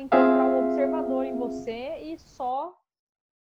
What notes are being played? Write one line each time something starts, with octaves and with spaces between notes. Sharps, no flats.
C4 F4 G#4 E5 F5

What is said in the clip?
encontrar o observador em você e só